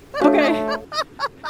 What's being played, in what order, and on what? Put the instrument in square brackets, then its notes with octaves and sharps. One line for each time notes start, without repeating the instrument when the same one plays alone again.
[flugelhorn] A3 [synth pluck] D4 F#4 [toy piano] A4 C#5 F5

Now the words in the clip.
Okay.